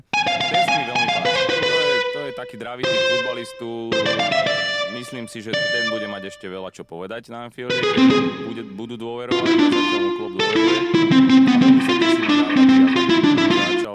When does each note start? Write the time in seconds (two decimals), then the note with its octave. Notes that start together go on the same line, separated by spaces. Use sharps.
0.14 G#5
0.27 F5
0.41 F5
0.55 F5
0.68 G#5
0.96 G#5
1.09 F5
1.26 B4
1.36 C5
1.50 B4
1.63 B4
2.84 C5
3.93 C5
4.06 D5
4.20 F5
4.32 E5
4.47 D5
5.54 D5
7.70 B4
7.83 G#4
7.98 C4
8.11 G#4
9.32 F4
9.46 E4
9.59 D4
9.73 F4
10.40 A4
10.56 E4
10.67 F4
10.95 E4
11.12 C4
11.30 C4
11.48 B3
11.62 C4
11.89 F4
12.02 E4
12.29 D4
12.57 C4
12.69 C4
12.96 F4
13.10 E4
13.24 D4
13.38 E4
13.51 F4